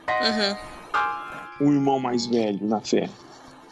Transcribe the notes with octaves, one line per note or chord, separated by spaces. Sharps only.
D#5 F#5 C6 A#6 B6
G#5 C6 D6 E6 F6 G6